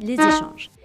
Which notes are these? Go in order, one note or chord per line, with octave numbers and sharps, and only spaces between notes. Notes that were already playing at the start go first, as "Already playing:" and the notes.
D#4